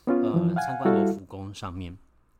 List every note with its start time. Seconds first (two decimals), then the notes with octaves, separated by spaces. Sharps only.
0.07 B3 C#4 F4
0.34 E3 F3
0.56 F5 F#5 G#5
0.85 G3 E4 F#4 A4 F5